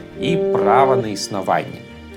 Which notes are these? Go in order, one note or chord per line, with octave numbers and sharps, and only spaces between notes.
G3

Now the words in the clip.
і права на існаванне.